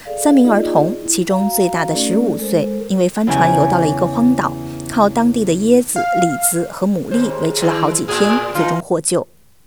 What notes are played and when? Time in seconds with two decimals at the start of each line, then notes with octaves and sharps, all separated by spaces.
0.05 G#4 A4 D5 F5
0.45 A#3 D#4 F4 G#4 D5 D#5
1.00 E4
1.28 F#4 F5 A#5
1.93 A3 C#4 D#4 A4 D5
2.39 G#3 A4 A#4 C5
3.27 E2 C#3 E3 C#4 G4 G#5
5.96 F5
7.11 D#2 G#2 C5
7.62 D#3 E3 E4
8.08 A2 G#4
8.55 E3 D#4 F4